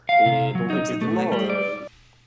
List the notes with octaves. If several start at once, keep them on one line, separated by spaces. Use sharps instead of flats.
F5
C3
F#3
D#4
A3
G3
D5